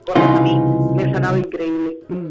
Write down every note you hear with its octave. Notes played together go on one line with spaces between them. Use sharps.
C2 C#3 E3 D#4 F4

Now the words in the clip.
Gordas a mí me ha sanado increíble.